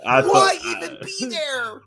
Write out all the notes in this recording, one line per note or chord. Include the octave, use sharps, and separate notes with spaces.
G#4
G4 A#4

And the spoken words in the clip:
I Why thought, even be there?